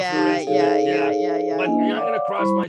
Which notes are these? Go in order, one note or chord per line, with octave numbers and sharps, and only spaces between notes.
D#4 G4
G5
D#4 G#4 A4 C#5 F5
A#3 C#4 D4 E4 D#5 G#5
C#5 D5 F5 F#5 D6
G3 E4 C5 B5 C#6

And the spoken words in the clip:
yeah, yeah, yeah, yeah. yeah, yeah, but I'm going to cross my